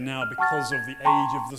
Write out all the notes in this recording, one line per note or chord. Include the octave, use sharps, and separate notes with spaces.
F6
F#5 A5 C#6 F6 A6
G#6
G5 A5 A#5 C6 C#6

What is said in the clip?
now, because of the age of the